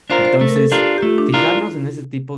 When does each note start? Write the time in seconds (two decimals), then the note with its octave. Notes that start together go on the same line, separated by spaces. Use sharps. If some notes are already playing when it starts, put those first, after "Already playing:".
0.10 D4 F4 A#4 C5
0.25 C5
0.41 A3 A4
0.48 A#4
0.56 A4
0.71 D4 F4 G4 A#4
0.98 G4
1.02 A3 F4
1.18 D4
1.33 D4 E4 F4 A#4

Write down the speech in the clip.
Entonces, fijarnos en ese tipo